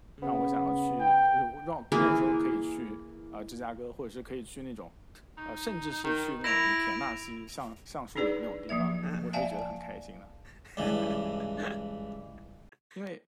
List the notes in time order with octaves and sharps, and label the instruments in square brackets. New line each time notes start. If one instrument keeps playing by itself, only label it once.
[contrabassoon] C#3 [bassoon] B3
[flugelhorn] G5
[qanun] E3 A#3 G#4
[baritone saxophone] D#4
D#3
[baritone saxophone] E4 [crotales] A#6 D7 F7
[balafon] D4 D#4 G#4 B4 D5
F3 F#3 A#3 E5
D5 E5 F5 G#5 A5
[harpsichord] C#2 G2 E3